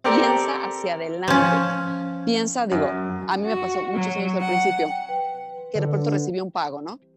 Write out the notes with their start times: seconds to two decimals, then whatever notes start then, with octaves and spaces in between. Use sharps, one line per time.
0.04 C4 G4 A4 A#4 D5
1.28 F3 C#4
2.72 F#2
3.45 F#4
3.94 F#3
4.41 F#5
4.89 G5
5.09 B4
5.75 D3